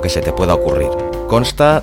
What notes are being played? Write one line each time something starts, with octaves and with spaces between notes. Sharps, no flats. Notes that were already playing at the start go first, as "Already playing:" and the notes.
Already playing: G3 C4 D4 F4
F3 A#3 D4 F4 G4
A#3 D4 F4
G3 D4 F4 G4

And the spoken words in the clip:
que se te pueda ocurrir. Consta